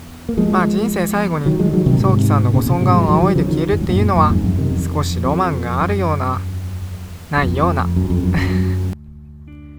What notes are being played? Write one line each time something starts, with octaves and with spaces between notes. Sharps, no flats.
A#3
F3 G#3
D#3 F#3
F3 G#3
D#3 F#3
C3 D#3
G#2 C3
A#2 C#3
A#2 C#3
G#2 C3
F3 G#3
D#3 F#3
D#3 F#3
C#3 F3
D#3 F#3
F#2
G#2
F#2 A#2
F#2 A#2
F2 G#2
F#2
C3 D#3
F2
F2
F#2
F#2
F2
F#2
F2
F#2
F#2
F#2